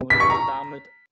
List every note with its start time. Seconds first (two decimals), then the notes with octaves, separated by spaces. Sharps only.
0.10 B6
0.20 C#6
0.30 A#5